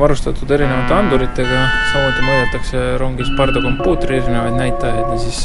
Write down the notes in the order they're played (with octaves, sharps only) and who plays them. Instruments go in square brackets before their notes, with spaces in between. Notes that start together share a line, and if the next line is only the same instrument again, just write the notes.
[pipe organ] B2
A4 F#6
A5 C6
[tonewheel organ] C#3 E6 F#6
F4 C#5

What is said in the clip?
varustatud erinevate anduritega, samuti mõõdetakse rongis pardakompuutri erinevaid näitajaid ja siis